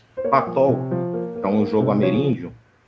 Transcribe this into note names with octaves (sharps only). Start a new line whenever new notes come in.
C5
A#3 C#5
F3
C3
F3
A#3
A#3
A#3
C3
F3 C#5
G#4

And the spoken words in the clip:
Patol, que é um jogo ameríndio,